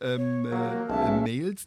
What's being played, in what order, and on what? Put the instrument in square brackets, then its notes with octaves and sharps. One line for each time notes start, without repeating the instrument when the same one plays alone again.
[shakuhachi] C#5
[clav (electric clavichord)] F#3 [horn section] A#3
[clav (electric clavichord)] B1 [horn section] G#3 C#4 [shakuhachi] E5 [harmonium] A5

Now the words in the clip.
ähm, äh, Mails,